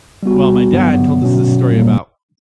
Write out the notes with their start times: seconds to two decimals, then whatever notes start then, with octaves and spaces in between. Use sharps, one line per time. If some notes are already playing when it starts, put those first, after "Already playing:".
0.23 G3 B3 F#4
0.72 G2 D3 F#3 B3
1.22 B2 F#3 C#4
1.71 A#2 G3 A#3